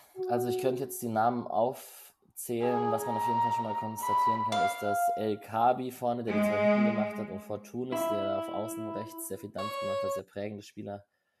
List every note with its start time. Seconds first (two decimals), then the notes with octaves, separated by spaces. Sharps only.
0.17 F#4
2.61 G#4
3.03 A#5
4.01 B5
4.52 F5
6.28 G#3
7.92 E4
9.58 C#5